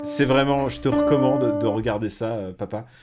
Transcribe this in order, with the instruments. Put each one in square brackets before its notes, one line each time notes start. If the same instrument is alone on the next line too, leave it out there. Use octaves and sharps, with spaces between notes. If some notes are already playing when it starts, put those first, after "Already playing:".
Already playing: [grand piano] D4
D4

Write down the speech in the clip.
C'est vraiment. Je te recommande de regarder ça, euh, papa.